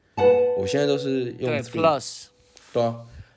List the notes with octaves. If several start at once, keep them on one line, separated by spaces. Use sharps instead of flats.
B4 F#5 A5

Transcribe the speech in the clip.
我现在都是用 Plus，对啊，